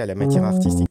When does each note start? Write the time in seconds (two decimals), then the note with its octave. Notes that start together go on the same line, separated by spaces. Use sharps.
0.20 C#3
0.35 F#3
0.65 F2